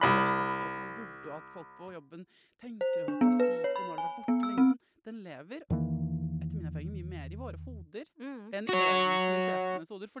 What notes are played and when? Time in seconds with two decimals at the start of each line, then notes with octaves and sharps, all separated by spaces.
0.01 C2 B5
2.81 C5
3.08 D4
3.21 B3
3.40 B4
3.64 C#5
3.76 B5
3.98 G#5
4.28 B3
4.43 E6
4.58 C4
5.70 E2 D#3 E3 A#3
8.69 F#4 C#5